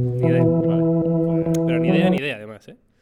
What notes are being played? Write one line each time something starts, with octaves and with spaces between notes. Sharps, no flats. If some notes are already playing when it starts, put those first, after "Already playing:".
Already playing: B2
E3
E3
E3
E3
F#3